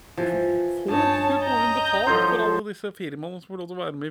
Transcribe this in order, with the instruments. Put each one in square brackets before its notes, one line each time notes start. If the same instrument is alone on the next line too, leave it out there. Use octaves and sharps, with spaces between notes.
[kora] E3 F3
[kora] G2 C#4 D#4 [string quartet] C#5 A5
[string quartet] D#5 A#5 G6
[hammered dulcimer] F3 A4 C5 [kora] F#3 A#3